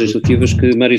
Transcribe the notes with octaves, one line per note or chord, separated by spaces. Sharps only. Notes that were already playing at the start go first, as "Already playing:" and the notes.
F2 A2 D3 F#3